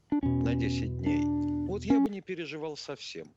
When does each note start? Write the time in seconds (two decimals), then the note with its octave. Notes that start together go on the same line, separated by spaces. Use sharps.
0.12 D4
0.23 E2 B2 C#4
1.06 D4
1.90 C#4